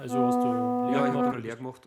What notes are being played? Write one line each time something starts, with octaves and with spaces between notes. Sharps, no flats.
B3
B3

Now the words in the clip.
Also hast du Lehre Ja, ich habe dann eine Lehre gemacht.